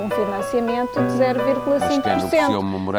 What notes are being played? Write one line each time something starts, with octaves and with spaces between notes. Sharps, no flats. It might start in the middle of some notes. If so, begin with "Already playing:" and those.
Already playing: A2
B4 D5
C#5
B4
B2 G3 B3 C#5
B4 D5
D5 F#5
F#5
E5 G5
G5 B5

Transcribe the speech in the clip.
Um financiamento de 0,5%.